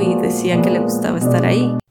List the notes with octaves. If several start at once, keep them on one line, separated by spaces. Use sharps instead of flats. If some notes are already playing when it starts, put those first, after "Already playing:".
Already playing: A#2 F3 G#3 B3 F#4
A#2 F3 G#3 B3
B2 G#3 D4